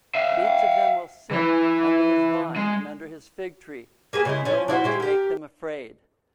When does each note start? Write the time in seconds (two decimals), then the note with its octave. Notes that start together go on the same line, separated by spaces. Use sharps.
0.15 E5 F5
1.31 E3 E4
2.56 G#3
4.13 A#3 G#4 B4 G#5
4.25 C#3 G#3 E4
4.45 F3 C#4 E4
4.68 D4 E4 F#4 C5
4.84 G#3 E4 G4
5.00 G4 A#4